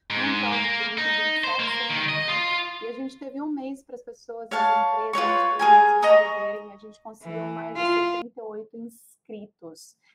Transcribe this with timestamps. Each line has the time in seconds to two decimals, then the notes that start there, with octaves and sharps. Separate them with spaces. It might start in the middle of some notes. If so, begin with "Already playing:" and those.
0.10 G#2
0.52 A#3
0.98 D#4
1.44 C5
1.60 A#3
1.89 D#3
2.09 D#5
2.28 F4
4.51 C#5 F5 A5
5.13 F4 B4 C#5 C#6
5.59 G#4 A#4 G#5
6.02 D#5 A#5 C#6 D#6
7.23 E3
7.76 F4